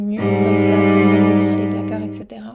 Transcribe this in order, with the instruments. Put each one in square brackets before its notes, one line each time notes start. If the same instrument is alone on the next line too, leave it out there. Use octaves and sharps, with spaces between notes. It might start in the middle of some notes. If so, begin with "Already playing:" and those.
[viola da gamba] G#2 G3